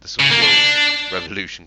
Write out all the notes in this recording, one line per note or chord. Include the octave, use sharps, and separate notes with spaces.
C#3
A#3
D4